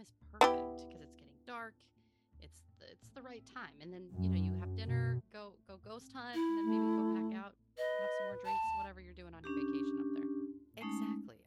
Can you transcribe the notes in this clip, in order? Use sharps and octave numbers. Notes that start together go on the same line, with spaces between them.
B3 E4 G4
F#2
B2
E4
A3
B4 D#5
A5
C#4 D4 G4
G#3 A3 C#4 D#4